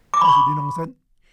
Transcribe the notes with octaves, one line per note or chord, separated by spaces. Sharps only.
D6
B5
C#6